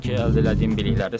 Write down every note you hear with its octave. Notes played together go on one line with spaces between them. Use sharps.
G#2 B2
C2 A#2 D3 F#3
F#1
D#2
F1
F#1 D2 A2 A#3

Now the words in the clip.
ki, əldə etdiyim bilikləri